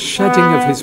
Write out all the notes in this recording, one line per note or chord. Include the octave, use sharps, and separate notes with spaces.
B3